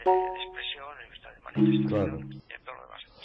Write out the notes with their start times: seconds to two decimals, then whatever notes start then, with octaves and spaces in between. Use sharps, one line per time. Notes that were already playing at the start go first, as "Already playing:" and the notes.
0.06 F#4 C#5 F#5 A#5
1.55 C#3 G#3 D#4 E4